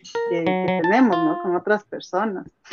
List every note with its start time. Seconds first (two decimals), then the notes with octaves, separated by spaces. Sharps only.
0.15 A#4
0.47 F#3
0.68 F#3
0.84 A5
1.12 F4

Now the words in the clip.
que, que, tenemos, ¿no? Con otras personas.